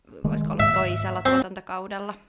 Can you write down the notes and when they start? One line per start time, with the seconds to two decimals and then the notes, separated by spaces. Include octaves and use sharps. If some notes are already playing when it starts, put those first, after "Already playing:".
0.24 D#3 G#3 A3
0.60 G#2 E5
1.26 C4